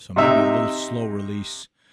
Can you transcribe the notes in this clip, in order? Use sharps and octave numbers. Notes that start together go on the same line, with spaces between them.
C3 D#4 E5